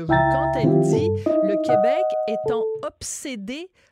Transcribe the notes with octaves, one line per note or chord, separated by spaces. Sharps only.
C#2 E4 E5 G5 A#5 A6
D#3 C4 E4 F4 G4
G2 A4
D#4 E4 D#5
D#5 F#5
A4